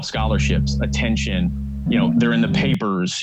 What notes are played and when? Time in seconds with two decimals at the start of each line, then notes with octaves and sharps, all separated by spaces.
0.16 C#2
1.86 E3 A#3 B3
2.46 F#1 F2 D#3 G3